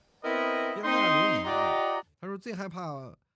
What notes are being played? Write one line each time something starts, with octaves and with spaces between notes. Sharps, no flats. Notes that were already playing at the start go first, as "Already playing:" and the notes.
B3 C4 E4 A#4 B4 D#5
C4 D#4 C6
F4 G4 D5 D#5 F#5 A#5